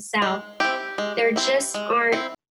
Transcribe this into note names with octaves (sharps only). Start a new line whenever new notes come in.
G#3
C4 E4 G4
G#3
C4 E4
G#3
C4 E4